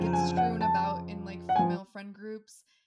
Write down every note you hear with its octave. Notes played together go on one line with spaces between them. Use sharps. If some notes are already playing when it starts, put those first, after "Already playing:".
Already playing: F2 C#3 F3
G#5
F#5
A5
F#5
G#5
F3